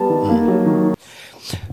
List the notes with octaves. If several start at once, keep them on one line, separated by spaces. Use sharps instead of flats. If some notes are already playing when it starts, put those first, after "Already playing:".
Already playing: G3 B3 A5
D#3
A#3
F#3
D#3